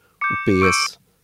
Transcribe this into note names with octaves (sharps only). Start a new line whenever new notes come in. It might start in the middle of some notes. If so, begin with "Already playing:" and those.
D6 G6 C#7
C#6 E6 G6 D7